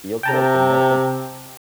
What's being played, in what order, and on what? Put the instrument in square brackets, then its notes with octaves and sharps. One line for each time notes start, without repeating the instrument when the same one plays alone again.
[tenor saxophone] C3 [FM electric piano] G5 A5 A#5